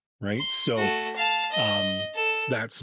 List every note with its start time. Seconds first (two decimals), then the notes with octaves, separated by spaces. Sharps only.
0.38 C6
0.77 A3 F#4
1.16 F5 A5
1.51 D#5
2.14 A4 E6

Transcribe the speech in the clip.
Right. So, um, that's